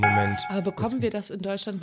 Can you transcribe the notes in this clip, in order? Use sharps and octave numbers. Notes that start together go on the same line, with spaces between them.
F#5 G#5 F6 G#6 C#7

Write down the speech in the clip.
Moment. Aber bekommen wir das in Deutschland